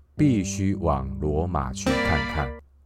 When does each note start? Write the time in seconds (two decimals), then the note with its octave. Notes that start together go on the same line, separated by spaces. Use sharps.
0.18 G2 G3
1.87 A#3 C4 D5 B5